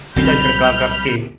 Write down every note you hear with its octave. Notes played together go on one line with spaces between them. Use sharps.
C2 F#3 C4 B5 F6 G6